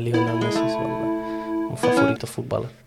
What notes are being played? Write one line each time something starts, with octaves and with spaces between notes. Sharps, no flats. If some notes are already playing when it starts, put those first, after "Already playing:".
B3 E4
A3
G#3
A3
B3 E4
C#4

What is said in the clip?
Lionel Messi is wel eh, mijn favoriete voetballer.